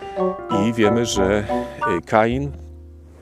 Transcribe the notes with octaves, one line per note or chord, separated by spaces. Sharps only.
F#3 D5 F#5 C#6
E3 D5 F#5 B5 E6
B2 D5 F#5 B5 E6
A#2 D5 F#5 B5
B2 D5 F#5 B5
D5 A#5 D6 F#6